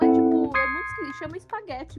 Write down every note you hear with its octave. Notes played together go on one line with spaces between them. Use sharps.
C4 E4 A4 F#5
C6 D#6 G#6 C7 C#7